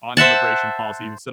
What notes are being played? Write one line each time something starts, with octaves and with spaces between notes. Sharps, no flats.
C5 E5 F#5 A5